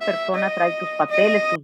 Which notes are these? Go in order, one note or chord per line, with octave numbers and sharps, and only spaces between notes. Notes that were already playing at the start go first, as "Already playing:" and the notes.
Already playing: E5
D#5
D#5